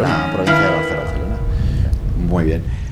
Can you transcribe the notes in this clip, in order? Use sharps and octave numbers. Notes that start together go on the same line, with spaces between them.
F2 G#2 D#3 C#4
D#3 C#4 E4 A#4 B4 F5